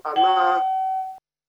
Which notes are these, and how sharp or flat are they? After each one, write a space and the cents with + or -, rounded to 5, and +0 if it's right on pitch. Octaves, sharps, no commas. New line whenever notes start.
F#5 +45